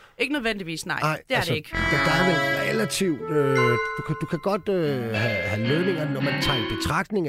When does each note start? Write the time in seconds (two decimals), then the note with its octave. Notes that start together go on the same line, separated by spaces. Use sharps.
1.73 F1 E4
1.92 C#3
3.19 A4
3.56 C6 F#6 C7
4.86 G#2
5.14 G#4 D5 E5
5.28 C5
5.65 C3 G#3 C#4
6.20 F#2 D3 F#3 G3 C4 C#4
6.42 E4 F#4 C6